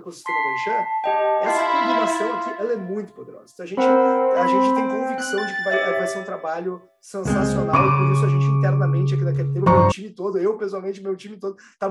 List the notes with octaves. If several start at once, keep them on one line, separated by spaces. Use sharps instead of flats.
A5 C6 B6 C7
G4 D#5 G5
E4 F4 C7
C4 A#4 F#5 B5
B5
G5
F#6
A6
G4 C#5 E5
C#2 G#3 C4
C#3 C#6 D6 D#7
G2 F3 C5 A#5 C#6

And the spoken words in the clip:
o ecossistema da Anshan, essa combinação aqui ela é muito poderosa. Então, a, gente, a gente tem convicção de que vai, vai ser um trabalho sensacional e por isso a gente internamente aqui da CapTable, meu time todo, eu pessoalmente, meu time todo, está